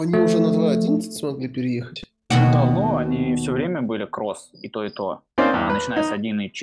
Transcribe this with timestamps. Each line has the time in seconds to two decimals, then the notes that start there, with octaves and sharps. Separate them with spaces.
0.13 F3 A3
2.30 D#2 B2 F#4
5.38 A#3 C4 C#4 D#4 C5 D5
5.54 E2
5.70 B4
5.96 D#4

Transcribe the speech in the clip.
они уже на 2.11 смогли переехать? Давно, они все время были кросс, и то, и то. А, начиная с 1.4